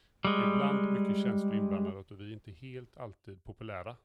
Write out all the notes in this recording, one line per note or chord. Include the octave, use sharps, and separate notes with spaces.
G3 G#3